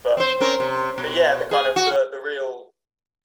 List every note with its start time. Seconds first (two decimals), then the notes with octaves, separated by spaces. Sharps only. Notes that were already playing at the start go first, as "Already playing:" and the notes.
0.17 C4 C5
0.40 C4 C#4 A#4
0.60 C3
0.98 B2
1.51 G#4
1.76 F#4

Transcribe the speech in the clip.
But but yeah, the kind of the the real